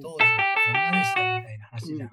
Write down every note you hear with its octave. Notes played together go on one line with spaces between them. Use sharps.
A4
G4
A4
G4
G4
F#4